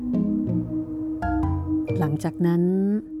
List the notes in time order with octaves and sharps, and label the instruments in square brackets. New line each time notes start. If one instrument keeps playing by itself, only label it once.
[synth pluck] F3 G#3
A#2 F3
C2 F#2 F5 A5 F6 G#6
F2 C#3 G5 B5
G#2 B2 A#4 D5 D7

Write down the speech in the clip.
หลังจากนั้น